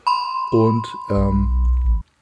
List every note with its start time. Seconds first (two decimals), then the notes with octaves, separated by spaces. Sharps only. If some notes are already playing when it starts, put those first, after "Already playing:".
0.07 B5 C6
1.17 B1
1.84 A1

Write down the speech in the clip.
Und ähm,